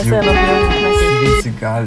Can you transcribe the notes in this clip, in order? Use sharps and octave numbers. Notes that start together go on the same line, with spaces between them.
G#4
F#4
G#4
G#4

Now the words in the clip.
ist ja noch jung und knackig. Steven Seagal